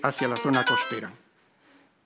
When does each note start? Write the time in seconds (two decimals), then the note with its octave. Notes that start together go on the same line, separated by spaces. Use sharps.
0.18 G4 A#5
0.36 A#3
0.53 F4 G4 G#5 F6
0.66 B4 B5 F#6
0.81 C5 E5